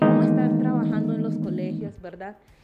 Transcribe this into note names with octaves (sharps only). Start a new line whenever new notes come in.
D#3 E3 G#3 A#3 B3 D#4